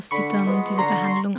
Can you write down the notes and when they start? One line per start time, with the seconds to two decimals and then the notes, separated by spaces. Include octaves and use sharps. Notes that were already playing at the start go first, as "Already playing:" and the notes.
0.11 D3 B5 C#6
0.45 F3 G#3 B3
0.78 D3 A#5 C6
1.04 C6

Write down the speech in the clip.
sieht dann diese Behandlung